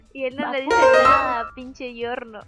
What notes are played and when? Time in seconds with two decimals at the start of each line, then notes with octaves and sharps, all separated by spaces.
0.70 A#4
0.82 C5
0.94 D#5
1.05 E6